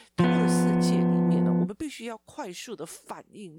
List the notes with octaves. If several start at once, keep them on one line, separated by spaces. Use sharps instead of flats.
F3 B3